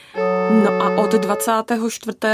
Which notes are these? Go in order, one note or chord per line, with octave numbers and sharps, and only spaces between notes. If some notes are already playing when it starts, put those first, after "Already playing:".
F#3 A4 C#5 D#6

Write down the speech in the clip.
No a od 24.